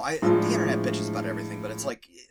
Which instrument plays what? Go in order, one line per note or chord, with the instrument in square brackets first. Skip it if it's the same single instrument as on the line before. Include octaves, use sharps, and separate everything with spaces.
[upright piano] A2 F3 G#3 D4 F4